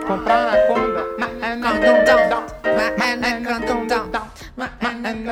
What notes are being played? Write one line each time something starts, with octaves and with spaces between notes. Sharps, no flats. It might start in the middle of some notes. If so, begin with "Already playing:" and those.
Already playing: D#4 A4
D5 F5
C5 D#5
F4 A4 C5
D#4 A4 D5
C5 D#5
D5
C5 D#5
D5 F5
D#4 G4 A#4 C5 D#5
D#4 A4